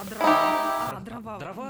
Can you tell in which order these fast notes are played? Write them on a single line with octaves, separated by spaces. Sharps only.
E4 D#4 G4